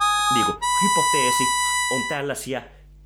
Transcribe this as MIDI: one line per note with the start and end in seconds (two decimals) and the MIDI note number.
0.01 0.52 80
0.01 0.52 87
0.63 2.21 83